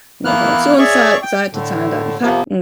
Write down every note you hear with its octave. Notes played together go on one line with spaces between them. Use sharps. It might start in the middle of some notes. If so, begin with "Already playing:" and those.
E3 A#3 B3 E4 F6 F#6
G#4 C#5 D5 E5 C#6
G5
A2 D3
C3 F3 A#3 B3